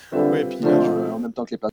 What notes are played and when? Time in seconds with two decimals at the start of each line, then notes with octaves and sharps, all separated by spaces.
0.12 D3 G3 C4 F4 B4 E5
0.62 D3 F3 A3 C4 F4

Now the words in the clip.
ouais, puis euh, en même temps que les places.